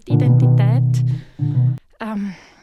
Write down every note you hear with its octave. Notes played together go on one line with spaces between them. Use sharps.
A#2 D3
B2 D#3
B2 D#3
A#2 D3
B2 D#3